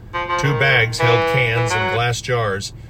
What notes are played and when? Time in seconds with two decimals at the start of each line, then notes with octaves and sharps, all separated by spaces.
0.14 F3
0.29 F3
0.43 D#3
1.00 E3
1.56 E3
1.70 F#3